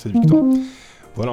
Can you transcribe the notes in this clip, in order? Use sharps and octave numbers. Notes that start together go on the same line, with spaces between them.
A#3
D#3
D#4
C4